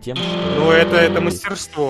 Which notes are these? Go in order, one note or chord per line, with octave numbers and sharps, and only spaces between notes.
F3 G3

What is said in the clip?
тем- что... Ну, это, это реально есть.